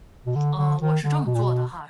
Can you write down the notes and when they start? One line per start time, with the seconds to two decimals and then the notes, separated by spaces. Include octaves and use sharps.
0.26 B2
0.36 D3
0.58 D3
0.81 D#3
1.04 D3
1.27 B2
1.35 A#2
1.43 B2